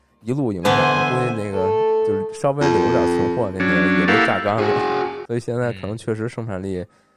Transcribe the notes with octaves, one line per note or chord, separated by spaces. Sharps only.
D3 E3 B3 C5 E5 G#5
A3 A4
F2
F#3 C#4 D4
A#3 E4 G4 A4 F5 F#5
F#4 G#4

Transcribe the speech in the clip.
一路影响，估计那个就是稍微留着点存货那些也都榨干了。所以现在可能嗯确实生产力